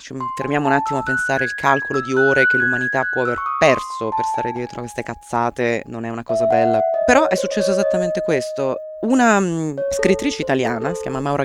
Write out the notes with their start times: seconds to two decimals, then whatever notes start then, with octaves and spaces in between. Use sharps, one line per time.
0.21 C6
0.42 G#5
0.64 A5
0.86 E6
1.07 F#6
1.37 G#6
1.65 G#6
1.94 E6
2.17 F#6
2.38 F#6
2.60 G#6
2.81 G#6
3.03 F#6
3.25 E6
3.38 C#6
3.46 D#6
3.68 C6
3.90 C6
4.12 A5
4.34 G#5
4.56 G#5
6.29 E5
6.41 E5
6.51 F#5
6.73 E5
6.94 D#5
7.16 C#5
7.38 C5
7.51 D#5
7.60 C#5
7.81 D#5
9.78 C#5
9.99 A4
10.42 C5
10.64 A4
10.81 A4
10.86 C5